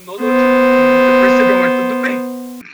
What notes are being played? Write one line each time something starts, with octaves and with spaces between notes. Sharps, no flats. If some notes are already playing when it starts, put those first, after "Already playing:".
B3 C5